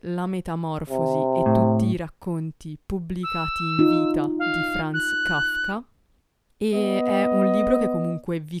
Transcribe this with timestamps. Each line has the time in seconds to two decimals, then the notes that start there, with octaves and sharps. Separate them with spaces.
0.90 C3
1.46 A2
3.23 E6
3.79 D#4 F4
4.39 F5
4.94 F#6
6.74 B3 D#5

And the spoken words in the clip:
La Metamorfosi e tutti i racconti pubblicati in vita di Franz Kafka e è un libro che comunque vi